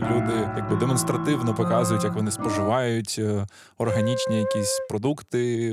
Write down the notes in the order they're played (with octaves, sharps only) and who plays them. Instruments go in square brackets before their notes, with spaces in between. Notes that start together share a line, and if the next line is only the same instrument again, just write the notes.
[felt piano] B1 A2 [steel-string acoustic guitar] F#4 [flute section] E5 F5
[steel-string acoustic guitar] E3 [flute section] C6 C#6
[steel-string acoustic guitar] F3 [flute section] C5 D#6
[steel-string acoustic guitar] D4 D#4 [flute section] D5 D#5 D6
[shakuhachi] C5